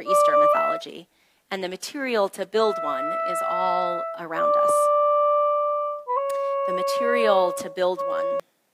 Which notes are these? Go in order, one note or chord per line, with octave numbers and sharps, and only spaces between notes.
D5
D5
E5
E5
D5
B4
C#5
C#5